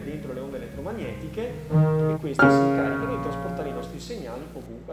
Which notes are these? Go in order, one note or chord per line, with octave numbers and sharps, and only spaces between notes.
D#3
C#3 F6